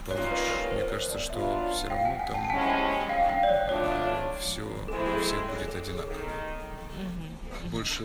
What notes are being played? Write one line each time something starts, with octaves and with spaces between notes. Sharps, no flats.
D#3 G3 A#3 C#4 F4 C#5
B4
A#4
C5
C#5
D5
F#3 B3 D4 F4 E5
F5 G5
F#5 G#5
F#5 G#5
G5 A5
A5
C3 F3 G#3 C#4 E4 F#5 G#5
G#5
G5 A5
F5 G5
F5 G5
D5
C#5
A2 F#3 A3 D4 F4 C#5
G#3 C4 E4 A4
G#4
A4
C#5
A4
G#4
D#3 A4